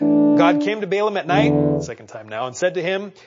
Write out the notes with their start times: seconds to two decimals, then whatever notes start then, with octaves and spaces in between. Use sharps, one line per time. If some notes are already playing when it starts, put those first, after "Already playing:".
Already playing: A2 E3 D4
1.30 E2 D3